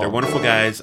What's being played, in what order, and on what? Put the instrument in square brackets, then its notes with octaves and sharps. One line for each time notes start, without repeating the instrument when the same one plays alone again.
[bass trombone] D2 [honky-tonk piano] D#3 F#3 A3 [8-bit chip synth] E5 C#6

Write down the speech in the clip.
They're wonderful guys.